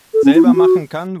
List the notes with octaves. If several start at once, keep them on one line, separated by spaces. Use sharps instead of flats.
A4
C#4
E4
B3
F#4